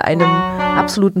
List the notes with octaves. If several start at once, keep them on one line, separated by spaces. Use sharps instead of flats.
G3
F#3 F#4
D4